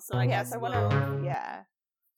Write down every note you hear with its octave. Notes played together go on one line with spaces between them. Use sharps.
B2
G#2
C#3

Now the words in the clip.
So I guess I wonder if we'll- it's yeah.